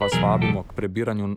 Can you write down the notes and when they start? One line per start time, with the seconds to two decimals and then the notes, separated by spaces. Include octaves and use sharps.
0.02 B4
0.12 E2 B2 F#3 G#4 A#4
0.42 G4 A4